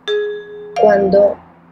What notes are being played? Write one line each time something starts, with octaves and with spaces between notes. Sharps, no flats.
G#4
F5